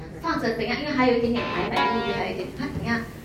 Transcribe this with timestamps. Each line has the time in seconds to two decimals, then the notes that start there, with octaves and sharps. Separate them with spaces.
1.37 D2 D3
1.76 A#3 C#4 F#4 B5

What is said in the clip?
放着等一下，因为还有一点点白白，你以为还有一点，它等一下